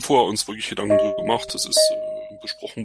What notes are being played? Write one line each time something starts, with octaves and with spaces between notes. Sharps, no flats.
G5
G4 D#5
D#5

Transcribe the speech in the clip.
vorher uns wirklich Gedanken drüber gemacht. Das ist äh, besprochen